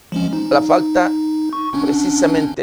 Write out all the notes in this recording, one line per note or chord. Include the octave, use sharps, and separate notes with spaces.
F3 G#3 C#4
D#4
C#6
G1 C#4 D4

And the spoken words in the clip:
la falta precisamente